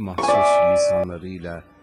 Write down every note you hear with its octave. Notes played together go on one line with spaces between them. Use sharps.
C#6
G#5
D5
E5